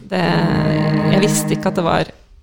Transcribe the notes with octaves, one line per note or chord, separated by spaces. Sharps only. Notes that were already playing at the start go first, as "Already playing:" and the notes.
D#3 G#3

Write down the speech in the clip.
Det, jeg visste ikke at det var